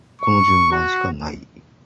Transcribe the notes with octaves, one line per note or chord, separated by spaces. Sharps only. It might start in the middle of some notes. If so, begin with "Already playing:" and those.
C#6
F#4